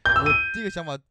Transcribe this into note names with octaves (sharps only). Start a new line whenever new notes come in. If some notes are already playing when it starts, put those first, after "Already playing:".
G6
E6
D#7